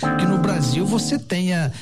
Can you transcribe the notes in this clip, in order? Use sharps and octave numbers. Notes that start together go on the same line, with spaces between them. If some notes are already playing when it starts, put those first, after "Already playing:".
D#2 D3 C4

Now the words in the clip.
que no Brasil você tenha